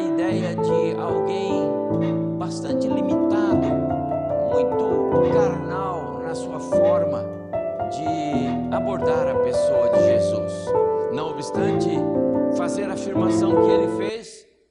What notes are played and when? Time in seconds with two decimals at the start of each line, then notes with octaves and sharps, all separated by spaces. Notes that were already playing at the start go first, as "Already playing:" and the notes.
Already playing: D4 E4
0.28 A2 E3
0.58 A4
0.69 B4
1.09 G4
1.49 D4
1.90 A2 E3
2.69 C4
2.90 D4
3.11 E4
3.31 F4
3.50 F2 D3 F3 E5
3.71 E5
3.90 F5
4.11 E5
4.30 D5
4.51 B4
4.72 A4
4.91 G4
5.12 F2 D3 F3 B4
5.20 C5
5.31 B4
6.72 G2 F3 D5
7.53 E5
7.79 F5
8.06 F5
8.32 E2 B2 F5
8.73 E5
9.02 B4
9.13 C5
9.34 B4
9.53 D5
9.74 D5
9.93 G2 F3 D5
10.67 B4
10.75 A4
11.55 A2 E3 G4
11.74 F4
11.95 D4
12.15 C4
12.35 D4
13.15 A2 F3 E4
13.35 F4
13.50 B4
13.56 A4
13.68 B4
13.76 A4